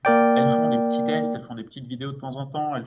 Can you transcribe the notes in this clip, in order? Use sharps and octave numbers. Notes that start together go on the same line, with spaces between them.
A#3 A#4 D5 G5